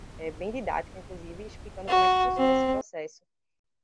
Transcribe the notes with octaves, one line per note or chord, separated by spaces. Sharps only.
F#4
C4